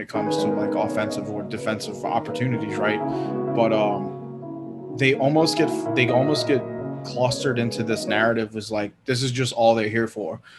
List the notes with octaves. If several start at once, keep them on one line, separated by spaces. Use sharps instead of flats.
D#3 G#4
B4
G#3 B3 B4
A#4
D#3 B4
C#5
G#3 B3
C#5
C#3 D#5
F#3 A#3 D#5
C#3 B4
A#4
F#3 A#3 G#4
D#3 A#4
A#3 B4
D#3 A#4
F#4
A#3
G#4
C#3 E4
F#4
G#3 B3 F#4
F#4
C#3 E4
F#4
G#3 B3 G#4
F#4
C#3 F#4
F#3 A#3
C#3 E4
F#3 A#3 F#4
D#3
A#3
D#3 G#4
E4
A#3 F#4
A#2 E4
F#4
F#3 A#3 D#5
E5
A#2 D#5
F#3 A#3
C#3 D#5
G#3 B3
C#3 C#5
B4
G#3 B3 B4
G#4
D#3 B4
D#5
F#3 B3
C#5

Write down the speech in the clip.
it comes to like offensive or defensive opportunities, right? But um, they almost get they almost get clustered into this narrative was like this is just all they're here for.